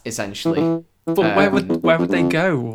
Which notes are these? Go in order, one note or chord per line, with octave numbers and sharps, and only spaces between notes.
E3
D3
E3
E3
E3
D3
C3
E2
E2
F2
G2
F2